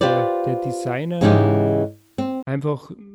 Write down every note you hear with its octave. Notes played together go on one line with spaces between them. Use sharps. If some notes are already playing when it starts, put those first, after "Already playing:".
F4 G4 B4 C5 D5
G#2 C#3 E3 G#3 D#4 G4
C4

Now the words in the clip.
der, der Designer einfach